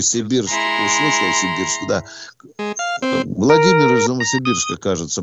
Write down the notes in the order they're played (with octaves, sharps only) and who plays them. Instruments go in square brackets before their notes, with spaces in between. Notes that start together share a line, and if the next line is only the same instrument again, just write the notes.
[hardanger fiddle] G#3 E4 [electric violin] A#5 C6
[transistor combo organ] G#3
F5
C4
[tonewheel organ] A#4
A#5
D#6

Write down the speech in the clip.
Сибирск. Услышал Сибирск, да. Владимир из Новосибирска, кажется.